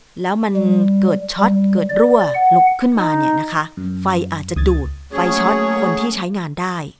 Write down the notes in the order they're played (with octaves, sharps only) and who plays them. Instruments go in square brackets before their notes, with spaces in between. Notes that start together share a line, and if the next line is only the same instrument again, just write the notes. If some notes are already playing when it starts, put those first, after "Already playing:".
[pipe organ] G3
G3
D5
F#5
[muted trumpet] D#4
[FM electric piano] F#2
[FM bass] C#2 [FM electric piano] D#6 G#6 A6
[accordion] F#3 G#4 [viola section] A3 A#3 C#4 [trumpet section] C#5